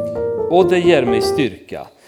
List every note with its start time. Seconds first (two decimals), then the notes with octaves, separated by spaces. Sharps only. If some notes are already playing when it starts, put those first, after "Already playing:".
Already playing: A2 E3 A#3 D5
0.15 A#4
0.38 A4
0.62 F4
0.84 F4
1.07 G4
1.22 G4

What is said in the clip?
Och det ger mig styrka.